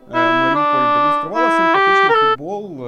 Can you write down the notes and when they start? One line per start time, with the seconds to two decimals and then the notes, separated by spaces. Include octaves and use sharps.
0.15 E4
0.55 D4
1.35 E4
1.75 G4
2.09 A#4
2.15 A4